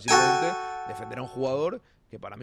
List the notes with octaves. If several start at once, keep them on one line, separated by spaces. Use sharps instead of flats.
F#4 A4 G5 G#5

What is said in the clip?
simplemente defender a un jugador que para mí